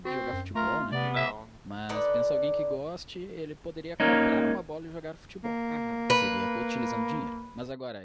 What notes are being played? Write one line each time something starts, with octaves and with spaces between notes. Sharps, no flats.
C4 F#4
F#2
A3 F4 A#4
C3 B3 D5
E5
D3 D#4 B4 D5
A#3 C#4 D#4
A#3
B4